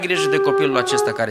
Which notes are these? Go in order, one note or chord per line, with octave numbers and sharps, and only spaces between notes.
G4
F#4
G#4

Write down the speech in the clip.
grijă de copilul acesta care